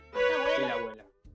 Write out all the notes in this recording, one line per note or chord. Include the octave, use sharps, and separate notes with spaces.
B4 C#5